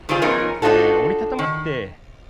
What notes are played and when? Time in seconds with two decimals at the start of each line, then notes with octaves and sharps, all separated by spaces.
0.09 D#3 G3 C4 F4 G#4
0.22 F3 B3 C#4 D#4 G#4 A#4
0.62 D4 D#4 F4 F#4 A4
1.39 D#3